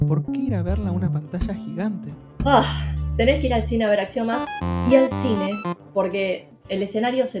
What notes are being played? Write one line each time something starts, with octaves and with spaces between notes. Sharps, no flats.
D3
C#4
G#2
D#2
G2
D3
A3
D2
D4
G#5
F2
E4
G2
D4
E6
F3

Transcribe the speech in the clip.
¿Por qué ir a verla a una pantalla gigante? Ah, tenés que ir al cine a ver Axiomas y al cine porque el escenario se